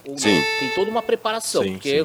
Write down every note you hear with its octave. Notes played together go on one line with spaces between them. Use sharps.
A4